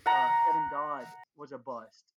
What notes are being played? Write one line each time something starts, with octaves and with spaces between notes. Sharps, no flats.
F#5 A#5